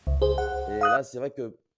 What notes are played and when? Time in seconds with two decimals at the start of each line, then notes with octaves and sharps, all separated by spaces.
0.07 C#2
0.22 G#4 C5
0.38 F#5
0.81 F5 D#6 F#6